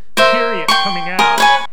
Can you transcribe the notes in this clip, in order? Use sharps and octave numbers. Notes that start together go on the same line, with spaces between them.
A#4 C5 E5
G5 C6 C#6
A#4 G#5 C6 D#6
B4 C#5 G#5